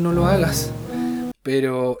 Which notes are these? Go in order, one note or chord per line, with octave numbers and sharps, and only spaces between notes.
C#2 F#3 G#3
A#2 D#3
E3 B3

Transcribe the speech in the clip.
no lo hagas. Pero